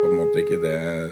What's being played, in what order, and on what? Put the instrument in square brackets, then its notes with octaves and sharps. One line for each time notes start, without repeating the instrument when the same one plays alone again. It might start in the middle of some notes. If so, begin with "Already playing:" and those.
Already playing: [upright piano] G#4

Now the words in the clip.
på en måte ikke det